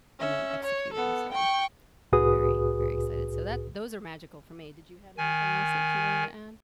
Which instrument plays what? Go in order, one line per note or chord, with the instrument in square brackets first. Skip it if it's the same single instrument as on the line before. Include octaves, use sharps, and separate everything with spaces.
[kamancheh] C#4 E5
C#5
B3 A4
G5 C#6
[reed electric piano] C2 A2 F#4 G#4 B4 D#6
[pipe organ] D#3 G#5